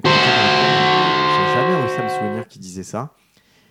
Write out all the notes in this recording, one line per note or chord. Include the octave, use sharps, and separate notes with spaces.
F#4 C5